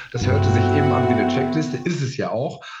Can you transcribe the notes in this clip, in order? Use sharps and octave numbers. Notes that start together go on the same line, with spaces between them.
G2 A3 B3 C4 E4 F#4